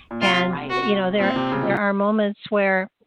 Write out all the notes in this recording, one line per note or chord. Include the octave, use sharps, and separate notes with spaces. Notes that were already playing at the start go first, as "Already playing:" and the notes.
A#2
C3 F4
F#4
A#2 C4
C3
C#3
F3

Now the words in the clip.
and right. you know there there are moments where